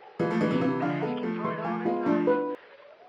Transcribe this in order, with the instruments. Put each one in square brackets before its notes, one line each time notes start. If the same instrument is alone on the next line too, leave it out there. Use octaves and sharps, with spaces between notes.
[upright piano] E3 G#3 [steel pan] F4
[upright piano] F3 A3
[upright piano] E3 G#3 [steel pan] D4
[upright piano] C3 E3
[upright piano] C3 E3 [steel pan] F5
[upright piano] D3 F3 [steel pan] F5
[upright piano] G#3 B3 [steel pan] A4
[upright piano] F3 A3 [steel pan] A4
[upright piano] E3 G#3 [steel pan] C6
[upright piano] F3 A3 [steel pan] G#5
[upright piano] G#3 B3 [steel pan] F4
[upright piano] F3 A3 [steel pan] D4
[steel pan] B4